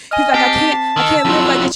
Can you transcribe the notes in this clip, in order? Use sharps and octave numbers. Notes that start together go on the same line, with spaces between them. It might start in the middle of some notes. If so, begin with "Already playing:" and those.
D#5 G#5 F6
C4 G4 A5 B6 C7
D#3 E6
F2 F#3 E4 F4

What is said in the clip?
He's like, I can't, I can't live like this.